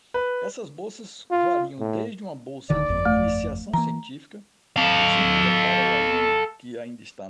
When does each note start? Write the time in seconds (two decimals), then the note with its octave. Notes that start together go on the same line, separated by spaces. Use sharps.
0.14 B4
1.31 F4
1.79 A2
2.70 D1 D3 D#3 D5
2.89 G1 F2
3.05 A3
3.74 E3 A#3 A#5
4.76 A4 F5